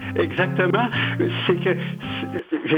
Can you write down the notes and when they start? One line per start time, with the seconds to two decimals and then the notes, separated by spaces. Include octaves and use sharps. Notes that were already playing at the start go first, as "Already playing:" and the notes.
Already playing: G2 G3 C4
0.37 C#3 F3 C4
0.92 A#2 F3 A#3 C#4
1.47 C#3 F3 G#3
2.03 G#2 D#3 G3 C4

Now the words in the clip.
Exactement. C'est que, je